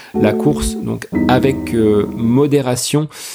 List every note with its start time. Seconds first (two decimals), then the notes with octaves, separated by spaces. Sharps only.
0.14 A3 F#4
1.12 G1 E2 D#4 B6